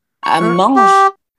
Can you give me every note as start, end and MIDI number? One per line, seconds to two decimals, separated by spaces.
0.23 0.59 85
0.76 1.07 67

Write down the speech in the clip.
À hein? mange.